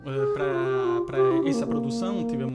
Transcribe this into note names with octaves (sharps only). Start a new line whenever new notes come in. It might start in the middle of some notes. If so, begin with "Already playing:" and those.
G#4
G4
F4
G4
F4
G4
E4
C#4
A#3
A#3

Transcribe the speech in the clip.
eh, para essa produção, tivemos